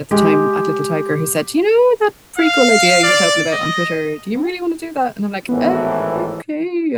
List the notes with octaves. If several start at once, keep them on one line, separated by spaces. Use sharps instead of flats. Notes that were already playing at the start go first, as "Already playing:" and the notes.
G#3 G4
F5
D5
D#5
G#1 A2 E3 B3